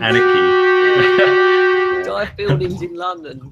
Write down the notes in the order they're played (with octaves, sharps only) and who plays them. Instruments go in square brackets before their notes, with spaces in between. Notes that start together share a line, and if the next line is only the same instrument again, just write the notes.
[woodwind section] F#4 G4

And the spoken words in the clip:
Anarchy. Yeah, Yeah. dive buildings in London.